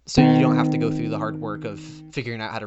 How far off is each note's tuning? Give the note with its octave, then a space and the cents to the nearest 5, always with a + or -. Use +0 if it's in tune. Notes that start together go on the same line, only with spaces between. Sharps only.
D#3 +0 C4 -35